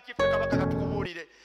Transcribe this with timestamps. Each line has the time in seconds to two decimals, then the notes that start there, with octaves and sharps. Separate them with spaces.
0.19 F#1 C#5
0.52 E2 B2 A3 C#4